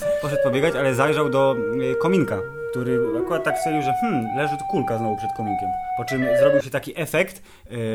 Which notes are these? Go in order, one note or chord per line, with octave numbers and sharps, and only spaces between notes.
D5
C#5
G4
A#4
E4
F#4
E5
F#5
G5
F#5
E5
D5
C#5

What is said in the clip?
poszedł pobiegać, ale zajrzał do y, kominka, który akurat tak stwierdził, że hmm, leży tu kulka znowu przed kominkiem. Po czym zrobił się taki efekt, y,